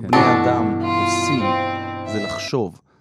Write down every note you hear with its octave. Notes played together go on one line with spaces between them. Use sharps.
G2 B2 E3 D4 F#4 A4
F4
C4
E5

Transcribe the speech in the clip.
כבני אדם עושים, זה לחשוב.